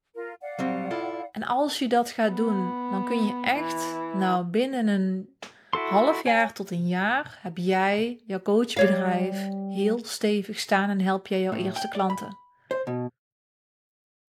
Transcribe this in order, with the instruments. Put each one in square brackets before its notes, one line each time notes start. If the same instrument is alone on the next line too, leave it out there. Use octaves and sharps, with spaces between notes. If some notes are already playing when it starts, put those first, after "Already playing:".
[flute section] F4 A#4
D5 F5 F#5
[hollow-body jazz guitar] F#3 G3 C4
E4 F4 A4
[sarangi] B3
E3
[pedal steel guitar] E4 F#4 A4 C6
C#5 G#5
[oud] G3 C#5 F5
[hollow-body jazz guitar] A2
G5
D5
B5
C5
B2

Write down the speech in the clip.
En als je dat gaat doen, dan kun je echt, nou binnen een half jaar tot een jaar, heb jij jouw coachbedrijf heel stevig staan en help jij jouw eerste klanten.